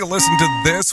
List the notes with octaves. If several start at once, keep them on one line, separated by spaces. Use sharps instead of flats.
C#4 A#5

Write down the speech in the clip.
a listen to this